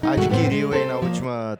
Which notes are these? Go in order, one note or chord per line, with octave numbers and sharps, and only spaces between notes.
D#4
G2 B2 D#3 G#3 A3 F#4
F2 A2 B3 C4 C5
G#3
C4 A4 B4 C5
F3 A#3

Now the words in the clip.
adquiriu aí na última